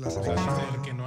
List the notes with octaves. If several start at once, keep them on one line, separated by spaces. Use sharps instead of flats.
E2
G2
F2
F#3
C#3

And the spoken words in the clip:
las O sea, dice elecciones. él que no